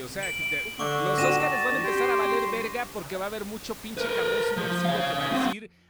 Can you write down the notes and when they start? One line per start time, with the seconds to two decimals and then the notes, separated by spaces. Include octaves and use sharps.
0.23 D7 F#7
0.79 D3 C#6 D6 E6
1.18 C4 D4 F#4 A#6 D#7 E7
1.52 A6
1.84 G4 C6
3.98 A#4 B4
4.57 F3
4.85 C#5 F5
5.32 B3 C4